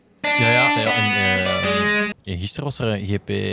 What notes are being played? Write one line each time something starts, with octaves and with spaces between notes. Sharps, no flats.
D4
B3
D5
G#3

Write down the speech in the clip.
Ja, ja, ja en ja, gisteren was er een GP